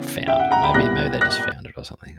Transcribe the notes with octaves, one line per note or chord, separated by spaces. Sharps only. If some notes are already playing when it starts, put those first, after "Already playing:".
Already playing: C#3 E3 B3
E5 G5
F#5
F#5 A#5
G5 B5
A#2 G3 B3 E4 F#6 A#6
F#6 A#6